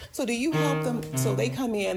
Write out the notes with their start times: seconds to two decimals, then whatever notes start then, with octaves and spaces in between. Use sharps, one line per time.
0.52 D#3
1.13 C3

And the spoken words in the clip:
So do you help them? So they come in.